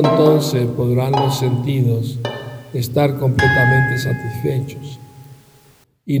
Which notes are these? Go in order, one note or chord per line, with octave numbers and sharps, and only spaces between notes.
C4 A#4 E5
G3
G#5 B5
D5
G#4 G#6